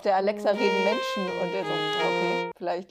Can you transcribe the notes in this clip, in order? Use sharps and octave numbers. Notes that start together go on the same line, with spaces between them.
G#3
A#4
C5
F3 A#4
D#3 G#4
F3 A#4